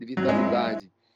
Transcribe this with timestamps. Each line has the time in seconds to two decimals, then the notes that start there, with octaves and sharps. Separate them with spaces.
0.17 F#3
0.23 C4
0.29 G#3
0.34 E4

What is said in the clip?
vitalidade,